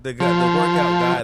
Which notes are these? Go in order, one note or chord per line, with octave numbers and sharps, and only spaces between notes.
F3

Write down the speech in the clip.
the the workout guy